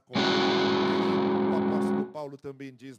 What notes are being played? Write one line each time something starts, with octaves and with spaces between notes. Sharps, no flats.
G3 G#3 C#4 E4 F#4